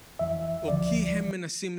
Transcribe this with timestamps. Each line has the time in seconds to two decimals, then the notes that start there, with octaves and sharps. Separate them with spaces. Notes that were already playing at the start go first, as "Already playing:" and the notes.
0.19 F2 E3 E5
0.68 D2 D3 F3 D5
1.16 E3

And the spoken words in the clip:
או כי הם מנסים